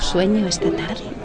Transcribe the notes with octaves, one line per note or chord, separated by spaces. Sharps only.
E4 G4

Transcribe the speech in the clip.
sueño esta tarde,